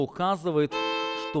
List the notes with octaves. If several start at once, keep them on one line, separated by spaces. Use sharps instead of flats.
E4 A4 C5